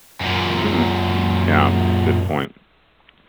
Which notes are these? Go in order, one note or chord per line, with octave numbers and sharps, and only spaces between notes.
F#2 A#2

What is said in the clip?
Mm-hmm. Yeah, good point.